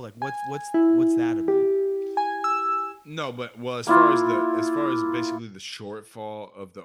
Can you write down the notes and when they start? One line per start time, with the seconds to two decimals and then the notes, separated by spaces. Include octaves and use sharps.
0.22 G#5
0.74 E4
1.48 G4
2.17 G#5
2.44 E6
3.87 A#3 E4 F4